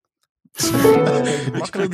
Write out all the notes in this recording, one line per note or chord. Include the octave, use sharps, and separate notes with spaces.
E4
C#4
A4
B3